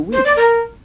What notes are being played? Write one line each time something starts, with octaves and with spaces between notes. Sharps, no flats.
C5
D5
A#4